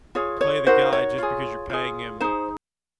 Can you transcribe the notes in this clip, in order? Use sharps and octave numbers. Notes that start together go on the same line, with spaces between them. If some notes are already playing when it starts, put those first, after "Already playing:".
F4 G#4 C#5
C#5
D#4 F#4 A#4 C5
C#5
F4 G#4
F4 G#4
D#4 G#4 C5